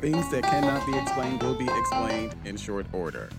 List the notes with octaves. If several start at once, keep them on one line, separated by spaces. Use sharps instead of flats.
C#4
G4
C#4
C5
C#4
G4
A#3
A4
C5
C4
D5